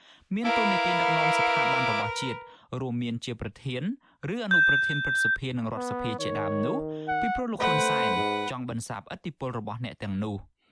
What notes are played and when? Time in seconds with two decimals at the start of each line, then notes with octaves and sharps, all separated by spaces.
0.44 E4 A#4 B4 F5 D6
4.51 G6
5.76 B3
6.19 D#3 C#5
7.08 F#5
7.60 A3 B4 C5 F#5
8.16 G#2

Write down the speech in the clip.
មានតួនាទីដឹកនាំស្ថាប័នរបស់ជាតិរួមមានជាប្រធានឬអនុប្រធានព្រឹទ្ធសភានិងរដ្ឋសភាជាដើមនោះពីព្រោះលោកហ៊ុនសែនចង់បន្សាបឥទ្ធិពលរបស់អ្នកទាំងនោះ។